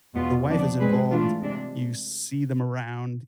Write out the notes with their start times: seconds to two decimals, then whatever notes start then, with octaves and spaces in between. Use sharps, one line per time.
0.14 E2 B2 B3 F4
0.46 C3 F3 B3 D4
0.78 G#2 G#3 C4 G#4 B4
1.10 E3 A3 D4 F4
1.41 C3 G#3 D4